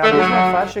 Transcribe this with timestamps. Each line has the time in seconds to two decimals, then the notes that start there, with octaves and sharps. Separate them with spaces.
0.04 A3
0.11 D3
0.19 F#3